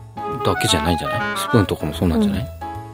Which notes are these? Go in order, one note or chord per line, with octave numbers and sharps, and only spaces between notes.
G#4
G#4
F#5
A3
G#5
D#5
G#3
G3
D4